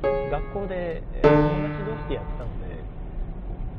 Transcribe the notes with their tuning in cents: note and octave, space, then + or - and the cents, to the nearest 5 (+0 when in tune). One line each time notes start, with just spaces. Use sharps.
G#4 -5 C#5 -15
D3 +40 D4 +20 A4 -15